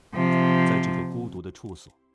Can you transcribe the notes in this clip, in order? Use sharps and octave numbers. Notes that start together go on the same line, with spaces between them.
C3 F3